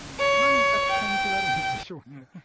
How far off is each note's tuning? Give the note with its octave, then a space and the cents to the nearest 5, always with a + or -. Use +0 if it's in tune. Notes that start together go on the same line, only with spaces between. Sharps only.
C#5 +15
G5 -20